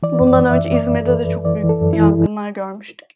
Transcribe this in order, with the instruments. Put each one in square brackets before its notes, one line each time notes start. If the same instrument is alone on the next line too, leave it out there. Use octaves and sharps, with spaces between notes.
[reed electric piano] E3 D5
F#2
D5
E3
E5
E3
F#2 D5
F#2
A4
E3 B4
F#2
E3 D5
E3
A4
F#2
E4
E3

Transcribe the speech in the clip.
Bundan önce İzmir'de de çok büyük yangınlar görmüştük.